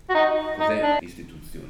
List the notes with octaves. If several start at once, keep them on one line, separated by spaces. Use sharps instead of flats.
F#4
D#4
D#4
D4